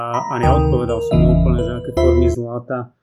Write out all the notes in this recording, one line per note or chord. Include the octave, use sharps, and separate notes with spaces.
A#5 B5
D2 C3 D#3 A#4 G5 D#6
A#4
G1 E2 C#3 E3 D#5 E5
B4
D#2 F4 C5 E5 B5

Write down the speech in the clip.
a neodpovedal som mi úplne, že aké formy zlata